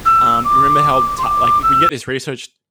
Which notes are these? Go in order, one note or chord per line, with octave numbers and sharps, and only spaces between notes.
E6
D6
C6
D6
E6